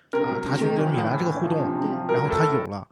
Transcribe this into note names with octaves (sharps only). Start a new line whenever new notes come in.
C3 A#4
F#3
C3
D#3
E3
A2
A2
E3
F3
C3
C3
F3
F#3 A#4
A2
A4
A2